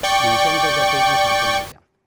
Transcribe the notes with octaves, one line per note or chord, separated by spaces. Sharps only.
D5 G5 C#6